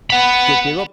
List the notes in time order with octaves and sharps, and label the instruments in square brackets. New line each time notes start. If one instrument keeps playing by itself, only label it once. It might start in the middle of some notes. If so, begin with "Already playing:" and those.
[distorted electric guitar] F#5 B5